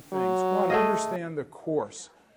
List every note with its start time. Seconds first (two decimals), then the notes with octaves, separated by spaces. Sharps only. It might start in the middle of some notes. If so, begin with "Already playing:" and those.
0.13 F#3
0.70 A3 G#4 D#5